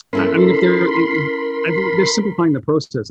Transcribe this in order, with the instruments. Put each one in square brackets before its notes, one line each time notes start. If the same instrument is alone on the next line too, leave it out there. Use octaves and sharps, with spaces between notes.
[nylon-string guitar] C#4 E4 A4 [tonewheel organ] A#4 B5 C6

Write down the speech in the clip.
I mean if they're I think they're simplifying the process.